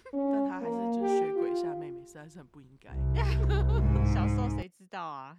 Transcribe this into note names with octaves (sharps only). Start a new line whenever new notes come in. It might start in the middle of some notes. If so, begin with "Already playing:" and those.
C#4
A#3
G4
F4
C2
G#2